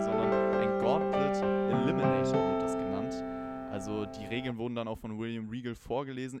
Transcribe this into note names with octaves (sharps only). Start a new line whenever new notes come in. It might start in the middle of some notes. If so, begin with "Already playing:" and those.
Already playing: G3 E4
A4
G3
C5
G3 C5
G3
C5
G3 D5
G3 C5
C3
C3 C5
C3 A4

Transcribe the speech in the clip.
sondern ein Gauntlet Eliminator wird das genannt. Also, die Regeln wurden dann auch von William Regal vorgelesen.